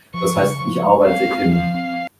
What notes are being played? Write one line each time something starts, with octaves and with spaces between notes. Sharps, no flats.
F3 C#6
C#3
F3
G#3
C4 F5
C4
F3 F5
C4